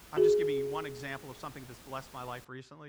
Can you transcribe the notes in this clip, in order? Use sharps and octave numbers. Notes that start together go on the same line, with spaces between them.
F#4 G#4